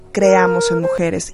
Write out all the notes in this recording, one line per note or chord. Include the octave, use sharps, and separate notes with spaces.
A#4
C5